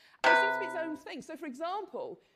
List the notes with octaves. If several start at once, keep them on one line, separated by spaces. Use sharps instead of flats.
C3 B4